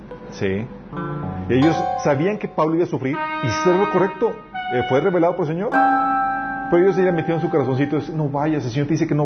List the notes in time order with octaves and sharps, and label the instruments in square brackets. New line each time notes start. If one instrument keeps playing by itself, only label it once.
[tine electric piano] B4
D3 F3
F#2
C5 C#5 F#5 G5 C6
[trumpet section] D#4
F#5
[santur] C#4 G5 E6